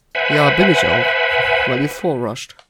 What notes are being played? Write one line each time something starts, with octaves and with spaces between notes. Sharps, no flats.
B4 C5 E5 F#5 G#5 B5